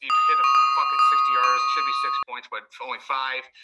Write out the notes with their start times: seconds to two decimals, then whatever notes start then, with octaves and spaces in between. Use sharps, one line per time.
0.10 D#6
0.44 C#6
0.55 D#6
0.99 D#6
1.44 C#6